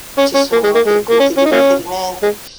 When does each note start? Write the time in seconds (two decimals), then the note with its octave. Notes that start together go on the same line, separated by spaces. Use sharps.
0.18 C#4
0.35 C#4
0.52 A#3
0.64 G#3
0.75 A#3
0.86 G#3
1.10 A#3
1.20 C#4
1.37 C#4
1.45 D#4
1.52 F#3 A#3 C#4
2.23 G#3